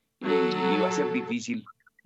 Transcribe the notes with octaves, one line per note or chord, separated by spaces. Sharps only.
F#3 A4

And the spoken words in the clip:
y, y va a ser difícil